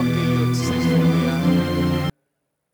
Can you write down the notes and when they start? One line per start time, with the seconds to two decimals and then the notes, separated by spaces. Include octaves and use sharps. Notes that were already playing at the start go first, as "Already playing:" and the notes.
Already playing: E2 B2 B3 D6
0.55 F2 E3 B3 C6
0.97 D6
1.37 F2 D3 F3 C4 C6